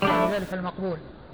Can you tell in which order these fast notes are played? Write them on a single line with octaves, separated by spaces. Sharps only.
G3 G4 D4 E4 A3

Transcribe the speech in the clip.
يعني ذلك المقبول.